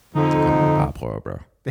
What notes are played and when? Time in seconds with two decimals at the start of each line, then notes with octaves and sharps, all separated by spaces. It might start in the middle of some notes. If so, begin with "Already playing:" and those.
0.15 F2 D3 D#4